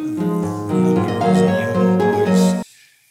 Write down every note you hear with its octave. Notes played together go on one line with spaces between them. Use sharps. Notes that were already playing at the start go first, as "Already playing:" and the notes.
Already playing: D#4
F3 G#3
G#2
D#3 F#3 A#3
G#2 F4
D#5
D#3 F#3 A#3 F5
D#5
G#2 C#5
F#3 A#3 C5
G#2 G#4
G#4
F#3 A#3 D#5
D#5